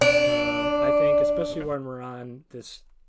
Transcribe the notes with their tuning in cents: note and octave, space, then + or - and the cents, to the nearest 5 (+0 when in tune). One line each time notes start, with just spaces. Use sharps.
D4 +0 D5 -40